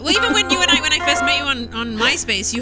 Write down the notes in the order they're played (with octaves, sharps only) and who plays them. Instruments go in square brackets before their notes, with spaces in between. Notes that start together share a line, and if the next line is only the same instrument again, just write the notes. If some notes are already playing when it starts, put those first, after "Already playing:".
[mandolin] C4 D#6 F6
C5 C#5
B5
F4 F#4
C#5 F5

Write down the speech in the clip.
Well, even when you and I, when I first met you on, on MySpace, you